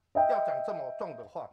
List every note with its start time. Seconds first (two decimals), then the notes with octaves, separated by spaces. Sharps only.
0.15 D#5 E5 G5